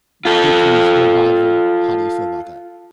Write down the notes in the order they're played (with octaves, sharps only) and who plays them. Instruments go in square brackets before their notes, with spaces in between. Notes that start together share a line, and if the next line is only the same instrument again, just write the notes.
[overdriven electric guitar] F4 A4